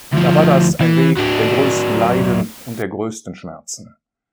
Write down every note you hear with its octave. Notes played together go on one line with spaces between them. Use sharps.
D2 F3
E3
F#3 D4